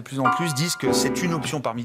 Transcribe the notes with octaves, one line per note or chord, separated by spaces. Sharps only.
F#5 B5 C6 D6 F6
D2 C3 B3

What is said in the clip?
plus en plus disent que c'est une option parmi